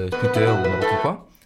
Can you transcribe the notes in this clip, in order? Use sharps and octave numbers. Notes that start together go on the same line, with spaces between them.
B2 B3 B4
B4
E4
F#4
B4
A2 A3 A4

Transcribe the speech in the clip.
Twitter ou n'importe quoi